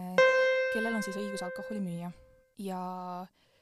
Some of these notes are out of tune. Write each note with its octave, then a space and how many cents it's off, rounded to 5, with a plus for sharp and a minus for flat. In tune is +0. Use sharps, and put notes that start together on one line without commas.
C5 -15